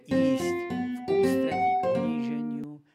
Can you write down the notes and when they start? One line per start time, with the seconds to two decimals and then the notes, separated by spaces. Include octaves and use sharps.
0.11 C4
0.40 F4
0.70 B3
1.08 G4
1.23 C4
1.51 F#5
1.83 C5
1.95 A#3